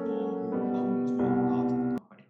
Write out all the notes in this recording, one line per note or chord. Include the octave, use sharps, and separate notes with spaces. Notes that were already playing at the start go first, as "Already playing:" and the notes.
Already playing: F#3 A#3 C#4 F#4 A4
B2 G3 B3
C2 B2 G3 B3